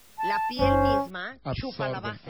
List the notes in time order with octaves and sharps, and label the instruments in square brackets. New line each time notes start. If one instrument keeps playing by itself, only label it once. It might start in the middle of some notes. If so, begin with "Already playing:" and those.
[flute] A5
[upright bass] F#1 E3 [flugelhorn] C#4 [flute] C5